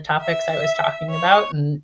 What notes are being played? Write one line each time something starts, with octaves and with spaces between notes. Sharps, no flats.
E5
C#5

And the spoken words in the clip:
topics i was talking about. And